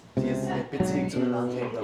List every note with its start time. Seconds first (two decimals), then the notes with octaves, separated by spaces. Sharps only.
0.17 C#2 C3
0.80 B1 G#2 F#3
1.16 B2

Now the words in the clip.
die eine Beziehung zueinander haben.